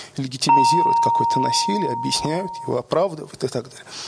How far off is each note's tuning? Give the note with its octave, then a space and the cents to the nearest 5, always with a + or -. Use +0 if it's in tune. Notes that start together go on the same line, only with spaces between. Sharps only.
A#5 -5